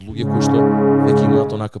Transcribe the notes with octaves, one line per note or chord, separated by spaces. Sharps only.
G#2 C#3